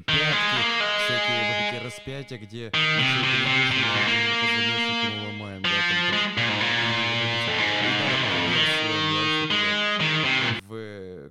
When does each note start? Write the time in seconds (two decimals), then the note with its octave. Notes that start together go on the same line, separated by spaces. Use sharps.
0.09 D#3
0.32 G#3
0.56 A#3
0.80 G#3
2.74 D#3
2.99 C3
3.23 C3
3.47 C3
3.71 C3
3.82 A#2
3.95 G#2
4.07 A#3
5.65 F3
6.13 G#3
6.38 A#2
6.49 G#2
6.61 A#2
7.48 F2
7.58 G#2
7.82 G#2
8.07 C3
8.30 F2
8.47 F3
8.55 D#3
9.51 G#3
10.00 D#3
10.24 C3
10.42 A#2